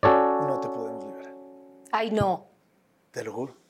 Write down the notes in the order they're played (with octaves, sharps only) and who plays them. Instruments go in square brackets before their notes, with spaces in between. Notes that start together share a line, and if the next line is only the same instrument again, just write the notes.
[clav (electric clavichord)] C#4 F#4 A4 C#5 D5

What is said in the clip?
No te podemos liberar. Ay, no. Te lo juro.